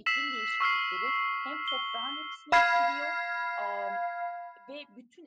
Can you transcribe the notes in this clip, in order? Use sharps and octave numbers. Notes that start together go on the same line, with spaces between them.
E6 B6 C7 E7 F#7
C#6 E6 F6 C7
G7
F5 B5 F6 G#6 C7